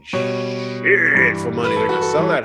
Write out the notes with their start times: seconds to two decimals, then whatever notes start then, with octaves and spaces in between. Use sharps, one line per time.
0.13 B2 G3 C#5
1.15 G2 E3 G3
1.64 B4
1.76 A4
1.89 F#4
2.02 A4
2.17 E3 G3